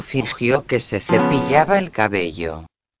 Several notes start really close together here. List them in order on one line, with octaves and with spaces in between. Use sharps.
F3 C#4 C#3 B3